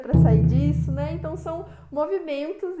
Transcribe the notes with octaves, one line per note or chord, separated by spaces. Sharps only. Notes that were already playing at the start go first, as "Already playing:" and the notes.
D#2 C3 E3